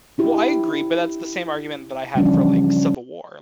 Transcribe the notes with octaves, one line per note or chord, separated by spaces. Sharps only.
D4 E4 G4
C#3 E3 F3 G3 C#4 D4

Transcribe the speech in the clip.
Well, I agree, but that's the same argument that I had for like Civil War.